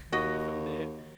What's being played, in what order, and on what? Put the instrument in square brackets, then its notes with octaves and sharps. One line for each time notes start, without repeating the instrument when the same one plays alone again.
[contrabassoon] D#2 [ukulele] F#4 D#5